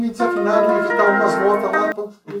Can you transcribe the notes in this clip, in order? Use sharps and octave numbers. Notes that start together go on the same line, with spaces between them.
F4
D#5
E4
F4
A#4
C4
A3
C#6
D#4